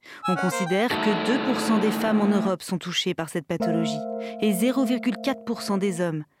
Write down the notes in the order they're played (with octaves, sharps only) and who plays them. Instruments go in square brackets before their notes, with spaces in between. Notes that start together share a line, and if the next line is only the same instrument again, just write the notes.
[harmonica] G#5 E6
C#4 F#5
A#3 C5
G5
[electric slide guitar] A3 D#4 E4 F#4 A4
[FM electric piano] A3 A#4 C5 E5 F5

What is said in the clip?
On considère que 2% des femmes en Europe sont touchées par cette pathologie et 0,4% des hommes,